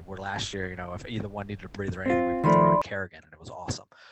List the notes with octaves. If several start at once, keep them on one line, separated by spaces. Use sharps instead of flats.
C4 F4
D#3 F3 A3 D5 B5 C6